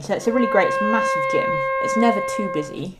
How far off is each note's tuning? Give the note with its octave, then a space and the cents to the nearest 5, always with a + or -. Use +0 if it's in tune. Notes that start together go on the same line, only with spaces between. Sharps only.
C5 +35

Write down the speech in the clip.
So it's a really great, it's a massive gym. It's never too busy.